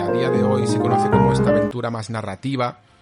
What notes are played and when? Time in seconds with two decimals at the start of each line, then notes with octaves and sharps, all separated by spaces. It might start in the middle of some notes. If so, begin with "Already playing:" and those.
Already playing: F3
0.08 A#3 C5
0.26 G#4
0.34 G#2
0.43 G#4
0.61 A#2
0.69 D#4
0.80 F4
0.87 G#3 G4
1.02 G#4
1.12 C2 A#4
1.39 G#3
1.47 D4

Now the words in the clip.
a día de hoy se conoce como esta aventura más narrativa